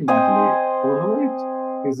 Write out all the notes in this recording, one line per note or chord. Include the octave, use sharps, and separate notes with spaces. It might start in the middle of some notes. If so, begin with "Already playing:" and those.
C4 C5 D#5 G#5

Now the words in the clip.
Natalie. Oloid is